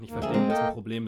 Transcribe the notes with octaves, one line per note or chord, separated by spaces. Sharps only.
D#2 G#2 A#3
D3 F3 G3 A#3 G#4 E5
G#3 C4
A#3 A4 D#5 G5